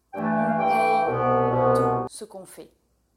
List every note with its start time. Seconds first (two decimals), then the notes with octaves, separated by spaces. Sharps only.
0.13 G2 E3 A3 G5
0.24 A5
0.37 G5
0.47 F5
0.58 G2 E3 A3 G5
1.05 C2 B2 B3
1.50 C2 B2 B3